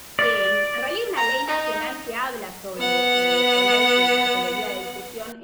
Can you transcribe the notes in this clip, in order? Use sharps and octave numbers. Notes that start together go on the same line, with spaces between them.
D5
A#5
D#4
B3 F#5